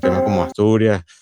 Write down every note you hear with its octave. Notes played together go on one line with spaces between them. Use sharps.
C4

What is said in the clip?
temas como Asturias,